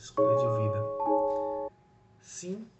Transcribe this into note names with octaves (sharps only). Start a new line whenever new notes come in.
D#4 G#4 C#5 C#6
A5
D#4 G#4 C#5 G#5